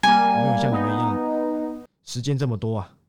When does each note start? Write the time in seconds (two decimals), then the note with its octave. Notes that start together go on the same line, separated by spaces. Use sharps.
0.03 G3 A#3 G#5
0.70 B3 D#4